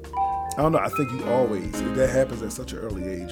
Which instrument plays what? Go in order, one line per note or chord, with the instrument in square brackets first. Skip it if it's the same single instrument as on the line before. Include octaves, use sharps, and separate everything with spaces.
[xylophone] G5 B5
E6 D#7
[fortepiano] G#3 D4
G#3 C4 D#4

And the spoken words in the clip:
I don't know. I think you always that happens at such an early age.